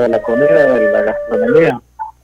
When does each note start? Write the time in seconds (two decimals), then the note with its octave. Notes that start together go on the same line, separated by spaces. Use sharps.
0.08 D#5
0.24 D5
1.32 B4
1.48 A#4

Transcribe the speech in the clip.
¿De la comida, de la gastronomía?